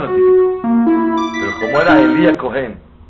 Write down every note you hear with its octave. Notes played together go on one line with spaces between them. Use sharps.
F#4
A#3
E4
D6
B6
D5
F6
D#4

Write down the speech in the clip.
notificó. Pero como era Elías Cohen